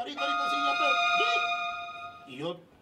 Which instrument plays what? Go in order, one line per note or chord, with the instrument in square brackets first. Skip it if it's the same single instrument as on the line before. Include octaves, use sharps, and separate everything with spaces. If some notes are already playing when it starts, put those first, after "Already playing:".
[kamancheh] F5 D#6